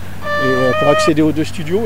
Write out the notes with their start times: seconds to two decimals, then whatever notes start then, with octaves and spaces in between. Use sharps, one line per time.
0.24 D5
0.73 D#5